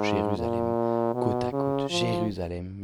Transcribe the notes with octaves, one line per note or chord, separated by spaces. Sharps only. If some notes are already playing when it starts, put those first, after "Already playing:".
Already playing: G#2
A#2
B2
C#3
F3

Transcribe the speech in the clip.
Jérusalem, côte à côte. Jérusalem,